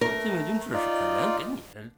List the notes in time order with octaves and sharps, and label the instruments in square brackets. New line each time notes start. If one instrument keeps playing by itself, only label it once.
[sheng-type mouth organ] A3 [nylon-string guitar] A#4
[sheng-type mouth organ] D#4 F4 D5